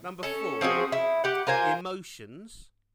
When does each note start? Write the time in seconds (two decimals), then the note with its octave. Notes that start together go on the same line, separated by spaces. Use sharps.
0.23 C#4 A4
0.61 F3 C4 F#4 G#4
0.92 E4
1.24 G4 F#5
1.47 F4 A#4 C5 G#5